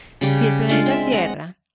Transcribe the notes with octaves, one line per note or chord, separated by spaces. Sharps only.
C#3 G3 G4
G#3 D4 F4
C4 E5
D#5 F#5 A#5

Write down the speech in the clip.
si el planeta Tierra